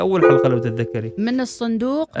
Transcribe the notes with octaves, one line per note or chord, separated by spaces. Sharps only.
F4 A4 C5 G5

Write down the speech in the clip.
أول حلقة لو تتذكري. من الصندوق